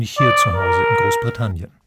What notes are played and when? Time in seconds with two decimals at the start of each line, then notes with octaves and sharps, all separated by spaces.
0.17 D5
0.53 A#4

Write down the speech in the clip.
ich hier zu Hause in Großbritannien?